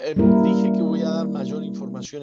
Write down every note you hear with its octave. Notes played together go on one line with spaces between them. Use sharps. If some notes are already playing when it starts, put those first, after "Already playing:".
G3 A#3 C#4 E4 A#4